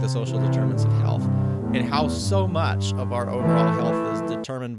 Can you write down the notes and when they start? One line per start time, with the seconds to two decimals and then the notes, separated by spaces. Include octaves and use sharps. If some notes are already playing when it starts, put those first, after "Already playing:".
Already playing: C3
0.29 C3 E3
0.73 A2 D3
1.18 G2 C3
1.63 E2 A2
1.93 E2
2.23 G2
2.52 G2
3.41 E3 A3
3.85 E3 A3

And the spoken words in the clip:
the social determinants of health and how so much of our overall health is determined